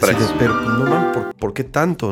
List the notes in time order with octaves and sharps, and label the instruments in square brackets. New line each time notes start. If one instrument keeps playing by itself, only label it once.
[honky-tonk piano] D#2 D4 [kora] D#4 [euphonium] G4
[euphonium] B3 [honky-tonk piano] D6 F6
[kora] F4 G4